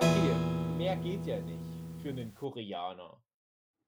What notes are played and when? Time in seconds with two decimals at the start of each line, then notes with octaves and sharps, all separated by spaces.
0.01 E2 A#2 E5 G#5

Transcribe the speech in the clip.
okay, mehr geht ja nicht für einen Koreaner.